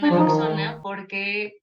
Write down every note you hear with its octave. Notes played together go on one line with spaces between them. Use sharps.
D4
F3
D#4
D#3